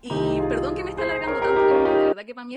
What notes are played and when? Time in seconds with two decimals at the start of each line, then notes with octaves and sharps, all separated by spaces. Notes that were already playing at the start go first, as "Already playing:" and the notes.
0.10 C2 C3 D#3 D#4 G4
0.39 F4 G#4
0.97 G#4 C5
1.27 A#4 C#5
1.42 G4 A#4
1.56 D#4 G4
1.71 C#4 F4
1.85 D#4 G4